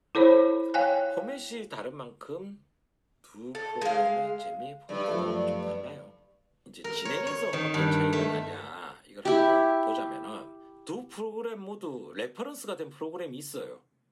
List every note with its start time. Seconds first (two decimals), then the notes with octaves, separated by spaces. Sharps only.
0.15 E4 A4 C5 C#5 B5
0.74 C#5 F5 G5 G#5 F#6
3.55 A4
3.82 G#3 F5
4.89 G2 D5
5.08 F#2 F3 A3
6.84 A#4
7.05 C#5
7.27 C#5
7.53 D#3
7.74 G2
8.13 A3
9.25 E4 G4